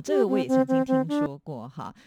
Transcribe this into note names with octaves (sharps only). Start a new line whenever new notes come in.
G4
C4
C4
C4
C4
D4